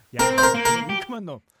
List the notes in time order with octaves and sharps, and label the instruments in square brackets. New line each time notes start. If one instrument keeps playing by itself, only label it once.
[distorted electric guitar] C4 [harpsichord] A#4
[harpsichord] C5
A#4
[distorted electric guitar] A#3
[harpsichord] A#4
[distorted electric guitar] G4